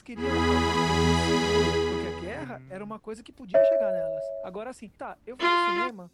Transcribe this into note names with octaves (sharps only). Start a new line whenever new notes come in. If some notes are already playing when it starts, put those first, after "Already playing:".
E2 G#4 B5
C#5 E5
F4